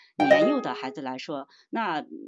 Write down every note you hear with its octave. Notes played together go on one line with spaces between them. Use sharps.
G5
D#5
G#4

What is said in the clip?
年幼的孩子来说，那